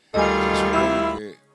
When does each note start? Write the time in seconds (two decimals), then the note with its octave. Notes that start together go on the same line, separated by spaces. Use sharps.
0.14 D2 D#3 G3 F4 A4 D#5 G#5
0.73 E4 B5 E6